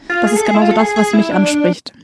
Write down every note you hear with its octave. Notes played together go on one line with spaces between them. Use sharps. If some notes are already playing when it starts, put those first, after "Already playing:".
F4
G#4
A4
G#4
E4
F4
A4
G#4
G#4
E4
D4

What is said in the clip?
Das ist genauso das, was mich anspricht.